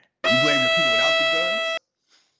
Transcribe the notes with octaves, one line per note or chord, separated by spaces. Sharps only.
E5